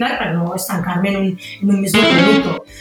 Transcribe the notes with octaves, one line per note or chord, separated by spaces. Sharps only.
G#3
E4
C4
C#4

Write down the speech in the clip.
para no estancarme en un, en un mismo producto.